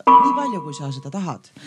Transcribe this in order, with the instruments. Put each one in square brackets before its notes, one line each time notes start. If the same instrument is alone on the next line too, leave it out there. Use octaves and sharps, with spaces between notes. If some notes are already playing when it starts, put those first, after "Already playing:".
[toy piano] A#4 B5 C#6 D6